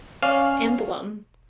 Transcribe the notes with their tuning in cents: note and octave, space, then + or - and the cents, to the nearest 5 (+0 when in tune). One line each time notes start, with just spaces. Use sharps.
C#4 -5 D5 +0 F5 +0